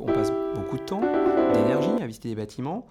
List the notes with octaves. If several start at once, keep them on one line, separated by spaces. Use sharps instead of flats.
E4 G4
D4 F#4
E4 G4
D4 F#4
C4 E4
B3 D4